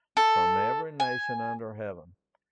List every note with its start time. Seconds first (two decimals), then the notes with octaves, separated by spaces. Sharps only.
0.17 A4
1.00 G#5